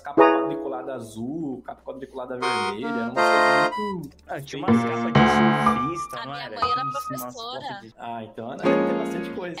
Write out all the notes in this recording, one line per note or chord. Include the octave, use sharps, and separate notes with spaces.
E4 G#4 B4 C#5 A#5 D#6
F#4 A#4 C6 C#6 D#6
A#3
A3 F4 C5 D#5 A#5
B5
A#2
D2
D6
D#6
F3 G#3 A#3 C#4 G#4 C#5